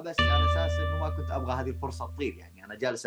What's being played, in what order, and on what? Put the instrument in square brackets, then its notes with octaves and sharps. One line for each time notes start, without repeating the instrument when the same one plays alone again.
[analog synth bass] E2 [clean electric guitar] D5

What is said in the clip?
بس على أساس إنه ما كنت أبغى هذه الفرصة تطير. يعني أنا جالس